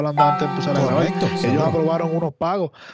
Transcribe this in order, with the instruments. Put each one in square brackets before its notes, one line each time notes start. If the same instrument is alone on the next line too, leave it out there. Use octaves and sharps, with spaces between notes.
[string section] F3 F#3 G4 [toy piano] F#5 A5 E6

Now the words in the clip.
hablando antes de empezar a grabar. Ellos aprobaron unos pagos.